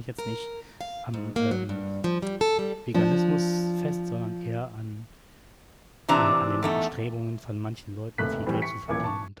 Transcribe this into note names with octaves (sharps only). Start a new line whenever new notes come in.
A#4
F5
G#2
A#3
F#3
G2
F3
G3
A4
G3
F3 D4
C3 E3 D4 A#5
E2 A3 D#4
F1 D#2 A3 F#6 B6
A2 E3 G3 C4
C#6 B6 C#7
D#1 B1 A#2 E3 D6 G#6
A5 C#6